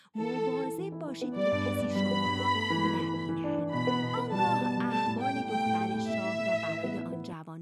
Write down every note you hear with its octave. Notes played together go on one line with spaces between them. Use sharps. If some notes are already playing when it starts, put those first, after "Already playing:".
E3 A4
E3
E3
E3
E3
E4
E3
B3
G3 D5
G2
B3
G2
G3 B5
B3
G2
B3
A3
E3
E3
E3
E3
E3
D4
E3
B2 B5
B3
B2
B3
G3 A5
B2
B3
G3
A3 A5
A2
A2 G5
A2
A3 G5
A2
G4
A2
A2 E5
E4
A2
A2
E3
B3
E4
B3